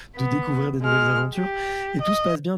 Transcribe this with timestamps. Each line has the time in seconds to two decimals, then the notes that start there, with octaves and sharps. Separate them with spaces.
0.16 B3
0.82 G#3 F6
1.35 G4
2.00 D#5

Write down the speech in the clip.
de découvrir des nouvelles aventures. Et tout se passe bien.